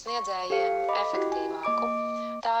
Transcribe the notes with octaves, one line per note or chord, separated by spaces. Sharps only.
C#6
G4 A4 C5 F5 C#7
D#5 B5 D6
E4 F#4 G4
G#5
A#3 D#5 D6 D7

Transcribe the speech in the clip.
sniedzējiem efektīvāku. Tā